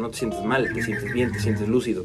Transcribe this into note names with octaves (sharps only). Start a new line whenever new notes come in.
D#5
F4
C#3
E4
A#2
G#4
B2
G2
G#2
G#3
A2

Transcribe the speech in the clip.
no te sientes mal, te sientes bien, te sientes lúcido,